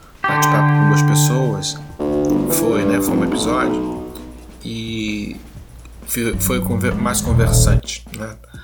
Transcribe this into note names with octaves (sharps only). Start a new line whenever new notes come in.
D3 G4
D2
G1
E3
G2
F1
B1
B1
G2 F#3
G#3 A3
D#1 B1